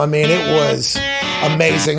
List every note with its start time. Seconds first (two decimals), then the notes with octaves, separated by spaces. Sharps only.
0.24 A3
0.96 C#4
1.22 F#3 D4
1.69 G2